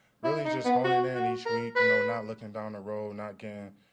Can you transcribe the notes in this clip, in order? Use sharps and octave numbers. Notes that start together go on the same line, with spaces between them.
E4
D#4
B3
F#4
F#4
A#4
B4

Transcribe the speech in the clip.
really just honing in each week. You know, not looking down the road, not getting,